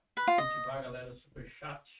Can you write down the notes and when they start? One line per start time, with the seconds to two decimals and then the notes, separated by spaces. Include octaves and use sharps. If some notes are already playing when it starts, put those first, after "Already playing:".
0.17 B4
0.27 F4
0.38 D#5